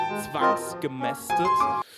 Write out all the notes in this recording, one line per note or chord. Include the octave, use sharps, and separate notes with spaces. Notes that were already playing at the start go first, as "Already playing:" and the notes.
Already playing: G5 A5
G#3
C4 F4 A#4 D#5
F3
A#3 C#4
F3 G#5
C6
A#3 C#4 D6